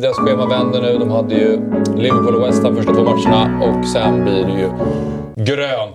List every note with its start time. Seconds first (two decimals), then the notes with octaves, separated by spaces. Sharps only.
0.12 C#6
0.18 A2 G#3 B3 D4 D6
0.46 B5
0.55 A2 G#3 B3 D4 C#6
0.94 A2 G#3 B3 D4
1.33 A2 G#3 B3 D4
1.72 G#2 F#3 A3 C#4
2.09 G#2 F#3 A3 C#4 D6
2.48 G#2 F#3 A3 C#4
2.87 G#2 F#3 A3 C#4 C#6
3.06 B5
3.25 B1 B2 F#3 A5
3.65 B1 B2 F#3
4.03 B1 B2 F#3 G#5
4.41 B1 B2 F#3
4.79 E1 D2 D3 C#5